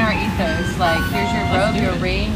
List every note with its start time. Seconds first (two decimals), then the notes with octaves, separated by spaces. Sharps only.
0.13 E4 G#5 A5
0.45 G6
0.85 A#4 C#5 F#6
1.12 E2 F5 A#5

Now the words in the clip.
our ethos. Like, here's your robe, your ring,